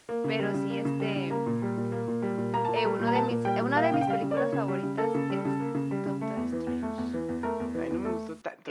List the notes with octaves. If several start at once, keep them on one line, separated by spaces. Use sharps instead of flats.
A#3
C#3
G3
C#3
A#3
C#3
G3
C#3
A#3 A#5
A#2
G3
A#2
A#3
A#2
G3
A#2
A#3 A#5
A#2 A5
A#5
G3
A#2
A#5
A#3 A5
A#2
G3 G5
A#2
A#3 F5
G5
C#3 F5
G5
G3 F5
C#3
D5
A#3 C#5
C#3
G3
C#3
A#3 A4
C#3
G3
C#3
A#3
C#3
G3
C#3
A3
E2
E3
E2
A3
E2
E3
E2
A3 A#4
E2
E3
E2
A3 A4